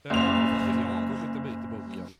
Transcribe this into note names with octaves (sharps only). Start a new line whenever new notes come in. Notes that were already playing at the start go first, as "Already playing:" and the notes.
F#1 F7